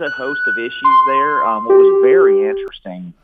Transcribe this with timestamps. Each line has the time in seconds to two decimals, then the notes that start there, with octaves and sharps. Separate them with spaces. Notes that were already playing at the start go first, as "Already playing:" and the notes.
0.06 F#6
0.84 C6
1.70 G4